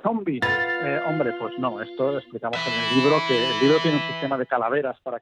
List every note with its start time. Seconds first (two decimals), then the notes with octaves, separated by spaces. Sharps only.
0.42 B3 F4 F5 A6
2.54 B4 E5